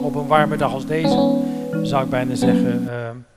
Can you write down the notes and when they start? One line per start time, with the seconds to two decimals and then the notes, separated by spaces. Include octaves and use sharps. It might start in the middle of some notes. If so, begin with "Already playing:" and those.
Already playing: B3 C#4
0.35 E3 G#3 D#4
1.04 E3 G#3 C#4 D#4
1.11 B3
1.18 C#4
1.73 E3 G#3 D#4
2.42 F#3 A#3 B3 C#4